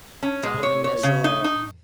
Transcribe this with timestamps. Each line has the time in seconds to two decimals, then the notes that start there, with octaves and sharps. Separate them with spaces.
0.23 C#4
0.43 G#3
0.63 C#5
0.84 C#5
1.03 C#3
1.24 D#4
1.44 D#4